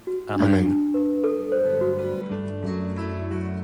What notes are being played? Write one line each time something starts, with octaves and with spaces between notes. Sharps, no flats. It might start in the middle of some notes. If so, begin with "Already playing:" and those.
F#4
D4
D4
B4
A4
C5
F#4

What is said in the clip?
Amen.